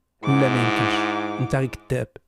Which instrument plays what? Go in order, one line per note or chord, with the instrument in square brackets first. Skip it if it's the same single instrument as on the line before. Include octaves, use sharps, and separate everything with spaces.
[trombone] G#2 [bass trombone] E4 [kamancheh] F#5 D6